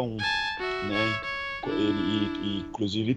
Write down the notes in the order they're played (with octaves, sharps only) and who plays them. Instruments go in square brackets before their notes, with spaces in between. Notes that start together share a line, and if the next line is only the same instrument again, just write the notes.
[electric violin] G#5 A5
F#4 E5
C#5 E5
C#5
D4 E4